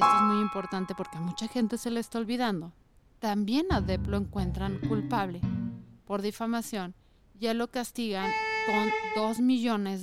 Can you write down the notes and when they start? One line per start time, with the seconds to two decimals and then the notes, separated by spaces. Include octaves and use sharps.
0.01 G#5 C6 C#6 E6
3.70 D2 G2 B2
4.38 C2
4.65 G2 C#3
4.83 C3 C#4 D4
5.43 A#2 F#3 A#3
8.22 A4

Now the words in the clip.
esto es muy importante porque a mucha gente se le está olvidando, también a Depp lo encuentran culpable por difamación y ya lo castigan con 2 millones